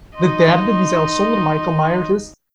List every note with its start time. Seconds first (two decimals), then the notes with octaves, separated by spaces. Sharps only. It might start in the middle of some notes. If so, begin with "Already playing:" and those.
0.16 D#4 D#5 C6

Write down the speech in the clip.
De derde, die zelfs zonder Michael Myers is,